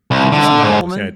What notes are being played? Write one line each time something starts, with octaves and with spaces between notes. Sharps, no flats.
C2
D3
G#2